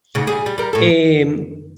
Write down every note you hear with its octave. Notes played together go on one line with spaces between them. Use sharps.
D2 G#2 C#3
G3 G#4
G3
G3 A#4
A2 A4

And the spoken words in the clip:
Eh,